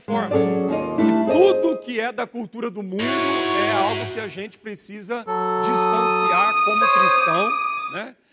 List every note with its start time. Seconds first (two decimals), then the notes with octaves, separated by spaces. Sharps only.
0.08 F#3 G#3
0.31 F#3 C#4 G#4 A4 D5
0.69 D#2 A#3 F4 D#5
0.98 G3 A3 D4 E4
1.27 G#4 C5 D5 D#5
3.00 G#2 E4 F#4 C#5
5.27 F#3 A4
5.76 D#6
6.81 C5 C#5
7.17 D6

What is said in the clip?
forma que tudo que é da cultura do mundo é algo que a gente precisa distanciar como cristão. Né?